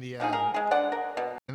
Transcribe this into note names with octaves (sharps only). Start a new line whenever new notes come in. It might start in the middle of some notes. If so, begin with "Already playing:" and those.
D3 F3 D#4 G#4
G#4 A#4
G#3 G#4
D3 D5 F#5
A#4
B2